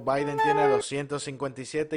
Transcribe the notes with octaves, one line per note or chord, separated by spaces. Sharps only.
A4
A5
G#4 G#5
F#5